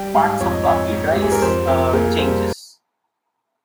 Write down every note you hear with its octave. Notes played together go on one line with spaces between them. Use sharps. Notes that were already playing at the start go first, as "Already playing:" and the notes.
Already playing: G3 G5
G#2 F5
F2 C#5
D#5
F2 C#5
G#2
G#2 G4
G#4
A#4
F2 C5
F2 A#4
A#3 G#4
G3 C5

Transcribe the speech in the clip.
parts of coffee dries uh, changes.